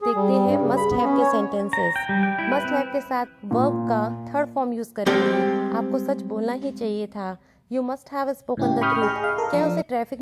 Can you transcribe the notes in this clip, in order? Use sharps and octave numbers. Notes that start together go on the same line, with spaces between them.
G#4
G3
G2
C#3
B5
B3
C#4
C#5
A#5
G5
G3
G5
E4
B4
C4
A#2
G3 G#3 C4 G4 A4
A2 C#3 C#4 E4 G4
G5 B5 C#6 D#6 F6 G6
G#4 D#5
F5
A4 A#4
F3 D4